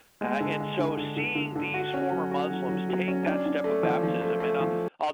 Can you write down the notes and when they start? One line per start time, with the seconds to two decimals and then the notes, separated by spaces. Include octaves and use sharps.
0.21 G#3
0.40 D3
0.60 D3
0.79 D3
0.97 D3
1.17 D3
1.35 D3
1.56 D3
1.74 F#4
1.94 C#4
2.12 F#3
2.31 F#4
2.50 F#3
2.69 F#3
2.89 F#3
3.08 C#4
3.26 D4
3.46 D4
3.64 A3
3.83 F3
4.03 F3
4.21 A3
4.40 A3
4.60 F3